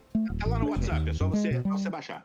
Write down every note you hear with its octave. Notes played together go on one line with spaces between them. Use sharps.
A3
D#1
A1
D4
F1
D#2
F#2
G#3
B2
G3